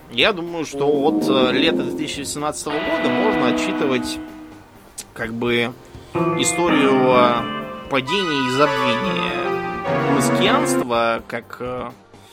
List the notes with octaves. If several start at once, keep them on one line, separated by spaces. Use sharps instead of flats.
C#3
F#1
G#2
D#2
B2
C#2
F2
D#4 B4 E5
B3
E3 F3
F4
G#3 C4 D#4 A#4 D5
D3
G3 A3
C5 D5
B5 D#6 F#6
A4 C#5 B5 D6 A6
F3 D#6
G4
C#3 E3 A#3 B3 C#5
C4 F4